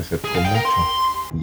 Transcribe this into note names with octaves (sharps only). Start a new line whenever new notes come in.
G#4
F5
G5
A#4
C6